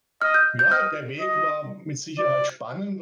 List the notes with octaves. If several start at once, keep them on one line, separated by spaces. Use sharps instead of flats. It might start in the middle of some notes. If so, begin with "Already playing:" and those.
D#5 F6
G6
G6
D#5 F6
D#5
D5